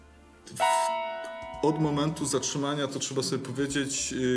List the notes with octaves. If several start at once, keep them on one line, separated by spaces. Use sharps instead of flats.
E5 F#5 A#5 B5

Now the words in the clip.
Od momentu zatrzymania, to trzeba sobie powiedzieć,